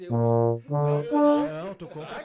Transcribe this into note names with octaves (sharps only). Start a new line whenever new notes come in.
A#2
D3
D4